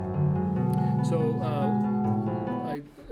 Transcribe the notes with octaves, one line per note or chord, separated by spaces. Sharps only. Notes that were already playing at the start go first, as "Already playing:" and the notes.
Already playing: G#1 F#2
D3
G#3
B2
G#3
B3
B3
B2
G#3
B2
A2
A#1
B3